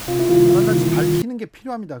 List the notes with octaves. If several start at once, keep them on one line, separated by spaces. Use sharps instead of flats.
C3 F4
E4
D#3 G3 A#3 F4
C3 F4
D#3 G3 A#3
C3